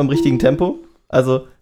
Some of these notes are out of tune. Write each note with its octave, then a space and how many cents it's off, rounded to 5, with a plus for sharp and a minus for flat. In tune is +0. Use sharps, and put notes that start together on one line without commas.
E4 +25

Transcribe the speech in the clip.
im richtigen Tempo. Also